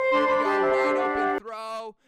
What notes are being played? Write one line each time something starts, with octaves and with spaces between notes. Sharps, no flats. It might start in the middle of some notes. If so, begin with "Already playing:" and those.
Already playing: C5
D4 C6
D4 B5
G4 A5
C5 E5
D4 E5
D4 F#5
G4 F#5